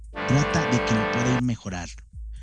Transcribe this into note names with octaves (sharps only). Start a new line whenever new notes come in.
G2 D3 F3 A3 D4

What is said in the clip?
trata de que lo pueda ir mejorar.